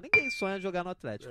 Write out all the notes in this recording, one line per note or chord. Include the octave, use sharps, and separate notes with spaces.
D7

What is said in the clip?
Ninguém sonha jogar no Atlético.